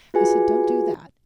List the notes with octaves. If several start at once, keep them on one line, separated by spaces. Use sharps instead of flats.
F4 F#4 G#4 B4 G#5